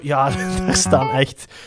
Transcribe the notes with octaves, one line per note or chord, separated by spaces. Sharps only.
F#3
F#2
A4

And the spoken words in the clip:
Ja, daar staan echt